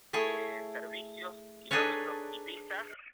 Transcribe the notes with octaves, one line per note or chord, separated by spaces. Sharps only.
A3 E4 G#4 C#5
D4 D#4 G#4 A4 B4 C#5